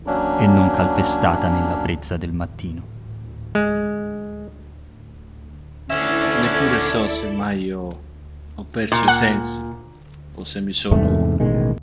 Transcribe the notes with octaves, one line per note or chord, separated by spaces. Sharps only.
F#3 A#3 C#4 D4
G#3
D3 C#4 E4 A4 D5 E5
A#2
F#5
E2 G#2 C3 A3
A1 B2 D#3 G#3